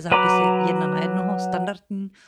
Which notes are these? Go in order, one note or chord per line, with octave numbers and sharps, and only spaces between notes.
F#3 B4 A#5 B5 D6